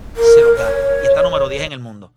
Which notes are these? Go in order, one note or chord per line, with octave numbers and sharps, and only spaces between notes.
A#4
C#5